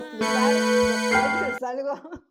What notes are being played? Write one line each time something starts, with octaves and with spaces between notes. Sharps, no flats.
A3 B4 G6 C#7
G5 F6 C7